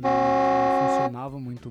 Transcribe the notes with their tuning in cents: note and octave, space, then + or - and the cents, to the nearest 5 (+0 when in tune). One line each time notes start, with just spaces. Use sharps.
C#4 -40 F#4 +0